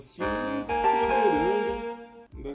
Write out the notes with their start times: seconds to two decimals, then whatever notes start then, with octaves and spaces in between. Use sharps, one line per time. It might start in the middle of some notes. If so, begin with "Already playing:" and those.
0.21 G#2 D4
0.69 A#3 G#5
0.84 G4 A5 A#5
1.09 C5 G#5